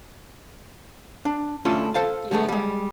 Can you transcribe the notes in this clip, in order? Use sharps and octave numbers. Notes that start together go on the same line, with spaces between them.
D4
A3 C#4 D4 E4 F4 A4
A4 C5 F5 A5
D3 G#3 A3 B3
G3 G#3